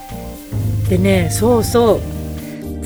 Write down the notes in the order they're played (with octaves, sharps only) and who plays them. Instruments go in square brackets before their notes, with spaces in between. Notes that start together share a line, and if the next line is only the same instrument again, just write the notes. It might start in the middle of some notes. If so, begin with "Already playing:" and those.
[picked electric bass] G#1 E2 G#2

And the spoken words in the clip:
でねそうそう。